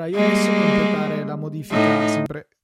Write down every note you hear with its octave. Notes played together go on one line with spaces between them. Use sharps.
G3 G#3 A#3
A2 D#4